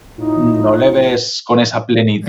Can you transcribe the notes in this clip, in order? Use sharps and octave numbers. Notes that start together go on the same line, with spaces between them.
A2 D#4 F4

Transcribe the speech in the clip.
no le ves con esa plenitud.